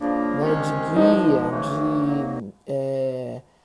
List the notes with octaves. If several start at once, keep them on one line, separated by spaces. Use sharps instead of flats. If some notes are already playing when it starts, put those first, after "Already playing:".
Already playing: C#3 F3 A#3 D4
C2 C3 D#3 G#3 C#4
G2 D3 F3 G#3 D#4
F#2 C#3 E3 A3
C2 A#2 F#3 A#3